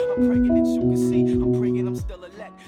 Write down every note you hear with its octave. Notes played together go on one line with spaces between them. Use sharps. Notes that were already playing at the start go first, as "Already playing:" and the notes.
Already playing: B4
B3
E4
B2
B2
B2